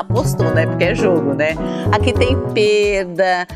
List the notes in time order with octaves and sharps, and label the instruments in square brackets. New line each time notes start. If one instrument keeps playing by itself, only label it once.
[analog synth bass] A#2 [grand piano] F#3
[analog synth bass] C#3
[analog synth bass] B2 [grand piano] B3 D#4 F#4 C#5
[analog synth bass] A#2
[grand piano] E3
A#3 C#4 F#4 A#4
D#3
F#3 B3 E4 B4
[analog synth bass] G#2 [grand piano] G#3
[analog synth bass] F#2
[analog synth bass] F#2 [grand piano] B3 F#4 C#5
[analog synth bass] F#2
[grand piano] B2